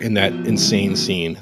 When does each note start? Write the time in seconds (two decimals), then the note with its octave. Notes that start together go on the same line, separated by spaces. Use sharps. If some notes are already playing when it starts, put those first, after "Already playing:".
0.17 B2 F3
0.47 C3 E3 G3
0.61 G#3
0.76 C3 D#3 A#3
0.89 F#3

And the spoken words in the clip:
in that insane scene.